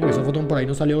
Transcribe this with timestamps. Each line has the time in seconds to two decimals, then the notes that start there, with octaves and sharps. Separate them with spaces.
0.02 E3 A3 D4 F#4 G#4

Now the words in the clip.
porque esa foto por ahí no salió,